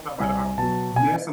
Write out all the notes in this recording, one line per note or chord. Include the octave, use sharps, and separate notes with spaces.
C2 G#5
B2 F#3 A5
G#5